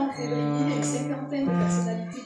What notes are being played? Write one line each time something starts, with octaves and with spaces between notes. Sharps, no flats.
D3
F3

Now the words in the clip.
en février, il y a une cinquantaine de personnalités